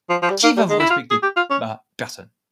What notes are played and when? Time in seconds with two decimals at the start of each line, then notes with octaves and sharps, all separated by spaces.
0.10 F3
0.22 F3
0.30 G3
0.43 A#3
0.57 G3
0.70 G#3
0.80 E4
0.90 F4
1.10 G#4
1.23 G4
1.36 F4
1.50 C#4